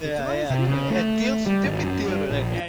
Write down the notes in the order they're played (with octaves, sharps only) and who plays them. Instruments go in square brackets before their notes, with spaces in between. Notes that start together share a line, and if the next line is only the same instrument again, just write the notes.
[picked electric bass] C3
C#3
A3
G3
G#1
F#2
G2
A#1